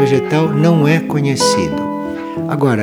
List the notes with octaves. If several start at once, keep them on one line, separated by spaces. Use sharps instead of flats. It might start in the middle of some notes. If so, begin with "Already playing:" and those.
Already playing: F#3 G#4
F#4
G#3
C4
E3
G#3 B4
D4
E4
E3